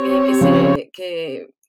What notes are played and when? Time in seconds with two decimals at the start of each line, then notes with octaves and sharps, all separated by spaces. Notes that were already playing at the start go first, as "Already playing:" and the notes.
Already playing: C4 G4 C#5
0.41 C#3 F3